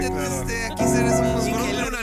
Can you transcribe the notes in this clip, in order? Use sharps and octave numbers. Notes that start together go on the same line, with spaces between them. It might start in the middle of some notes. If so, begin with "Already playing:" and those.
Already playing: F#2 F#3 F#5
C#2 B2 F#3 E5
E5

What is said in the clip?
Pásate, Sí, claro. este, aquí somos Inge brothers, Luna ¿no?